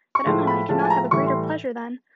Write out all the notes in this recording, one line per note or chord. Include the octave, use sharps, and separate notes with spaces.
C#6
A2 F3 G#3 C6
B5
A2 F3 G#3 A5
G#5
A5
A#5
A2 E3 G3 C#6
C6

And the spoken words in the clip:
that Emma and I cannot have a greater pleasure than